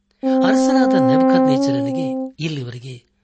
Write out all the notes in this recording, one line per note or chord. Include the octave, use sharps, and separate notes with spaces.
C4
C#4
C4